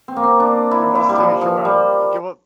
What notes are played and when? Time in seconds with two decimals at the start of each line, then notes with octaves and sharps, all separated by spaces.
0.08 C4
0.16 A#3
0.23 C4
0.40 D4
0.71 E4
0.95 E4
1.09 G3
1.18 F3
1.41 F3
1.65 G3